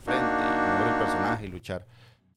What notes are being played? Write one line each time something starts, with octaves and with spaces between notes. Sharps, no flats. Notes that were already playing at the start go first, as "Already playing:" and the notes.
A#3 D4 D#4 F#4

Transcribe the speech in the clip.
frente y mover el personaje y luchar.